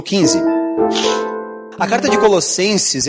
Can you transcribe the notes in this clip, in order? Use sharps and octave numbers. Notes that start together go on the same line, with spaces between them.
D#4 E4 A#4
E4 A5
A3 F4 G4 A4
A4 B4 C5
G3
G4 G#4 C5 D5 D#5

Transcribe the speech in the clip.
15. A carta de Colossenses